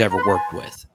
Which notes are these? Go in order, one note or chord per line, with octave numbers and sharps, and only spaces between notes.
A#5
B4
C6
A5
G#5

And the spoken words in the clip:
ever worked with.